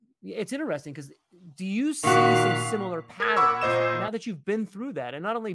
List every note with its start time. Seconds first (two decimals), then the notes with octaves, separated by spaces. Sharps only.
2.04 A#2 D#3 F#4 F5 F#6
3.20 A#4 G#6
3.37 F#5 B5 C#6 D6 E6
3.61 A#2 C5 D#5 E7